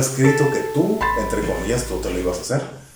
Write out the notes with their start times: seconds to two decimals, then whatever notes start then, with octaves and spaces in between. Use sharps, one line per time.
0.24 A4
1.01 A1 B5 C6 A6